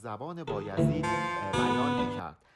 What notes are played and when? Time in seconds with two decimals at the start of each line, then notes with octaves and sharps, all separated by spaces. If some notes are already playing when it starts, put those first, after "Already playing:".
0.48 G#4 A4
0.77 D2 A2 E3
1.03 F3
1.53 G#2 B2 B3
1.98 D4 B4